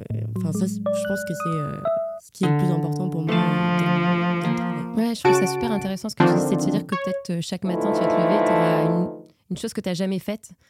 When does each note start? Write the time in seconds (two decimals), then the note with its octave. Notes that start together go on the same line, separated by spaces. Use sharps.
0.10 A2
0.36 F#3
0.55 G#3
0.86 D5
1.05 F#6
1.40 D#6
1.85 E5
2.43 D3
3.29 F3 A3 A5
4.45 A#3
5.24 C#3 F#4 A5 D7
6.20 D3 D#3 F3 C4 D4
6.92 C#5
7.65 D3 E3 F3 A3 D#4 E4